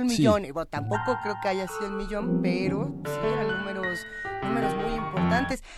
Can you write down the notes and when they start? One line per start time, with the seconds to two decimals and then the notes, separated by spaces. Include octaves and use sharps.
0.77 A2 F#5
0.92 G5 A5 A#5 C6 F6 G6
1.67 A4 C#6 D#6 E6 F#6
2.20 F3 G3 B3 C4 G4 A#4
2.64 D3 D#3 F#3 C#4
3.05 D3
3.23 A3
3.49 F#6
3.83 A#6
4.25 G4
4.42 C3
4.62 D#3
4.79 D#3
4.98 C#6
5.17 F2
5.32 G#6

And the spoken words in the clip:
el millón. Y bueno, tampoco creo que haya sido el millón, pero sí eran números, números muy importantes.